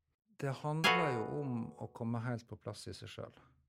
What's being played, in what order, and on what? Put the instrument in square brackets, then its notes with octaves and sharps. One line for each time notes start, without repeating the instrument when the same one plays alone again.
[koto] F#4 A4 B4 D#5 F5 G#5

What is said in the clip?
Det handler jo om å komme helt på plass i seg sjøl.